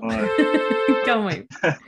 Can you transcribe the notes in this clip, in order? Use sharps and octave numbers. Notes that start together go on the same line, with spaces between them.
A4 C5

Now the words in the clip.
Ouais. quand même.